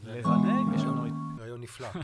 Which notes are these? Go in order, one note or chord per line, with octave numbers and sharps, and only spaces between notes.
E3 G#3 B3 C#6
D#3 A#3 C#4